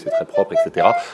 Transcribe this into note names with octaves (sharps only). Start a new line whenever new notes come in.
D5
E5
D5
E5
F5